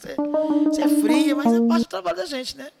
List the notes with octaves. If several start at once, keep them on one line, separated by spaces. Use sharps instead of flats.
D4
D#4
D4
D#4
D4
D#4
D4
A#3